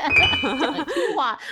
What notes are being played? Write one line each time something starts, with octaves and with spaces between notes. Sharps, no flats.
D#7
D7
F#7